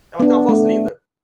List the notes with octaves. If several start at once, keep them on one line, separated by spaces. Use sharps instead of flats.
B3 D4
A3